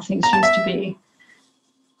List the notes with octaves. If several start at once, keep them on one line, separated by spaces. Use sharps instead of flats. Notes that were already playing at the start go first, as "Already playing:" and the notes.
A#5
A5
E5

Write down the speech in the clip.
things used to be